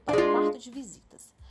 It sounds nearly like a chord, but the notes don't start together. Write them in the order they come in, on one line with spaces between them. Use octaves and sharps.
D4 G#3 F4